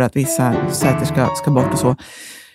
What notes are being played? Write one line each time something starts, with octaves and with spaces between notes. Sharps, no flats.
E4 E5
D3 F3 D4 F#4 G4
E2 D3 E5 D6 C#7 E7
C#5 A#5 C#6
B1 G#2 F#3 E4 A#5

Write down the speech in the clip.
att vissa sajter ska, ska bort och så. Eh,